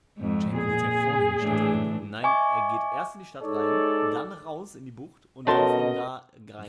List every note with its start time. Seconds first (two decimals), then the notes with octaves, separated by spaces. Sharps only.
0.18 F2 G#2
0.54 A#2 G#4
1.40 A2 E3 D4
2.23 D#5 E5 G#5 C#6 D6
3.43 G#3 D#4 A4 C#5 D5
5.47 B2 A3 C#4 F#4 A#4 D#5 A5 C6